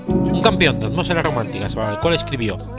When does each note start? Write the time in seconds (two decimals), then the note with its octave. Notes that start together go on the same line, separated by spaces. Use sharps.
0.07 A2 C#3 F#3 G#3